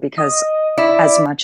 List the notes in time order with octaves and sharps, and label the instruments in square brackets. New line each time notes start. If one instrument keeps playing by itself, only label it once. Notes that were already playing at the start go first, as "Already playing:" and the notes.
[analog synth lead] D#5
[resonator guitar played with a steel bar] E4 [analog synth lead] D5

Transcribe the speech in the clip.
because as much